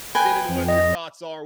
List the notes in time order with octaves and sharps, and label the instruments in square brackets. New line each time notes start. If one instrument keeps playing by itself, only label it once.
[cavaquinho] B4 G5 G#5
[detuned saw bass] F2
[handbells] D#5